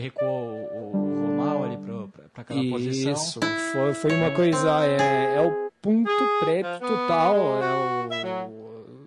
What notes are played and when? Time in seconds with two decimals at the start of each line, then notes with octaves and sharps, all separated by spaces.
0.18 D5
0.93 D3 G3 D4
3.42 E4
4.09 C#5
4.52 C4
4.99 G#4
6.06 G#4
6.61 F3
6.81 B3
7.32 G#3
7.61 F#4
8.11 E5
8.23 F#3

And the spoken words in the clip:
recuou o, o Romal ali para aquela Isso, posição. Isso, foi, foi uma coisa. É, é o ponto preto total. É o...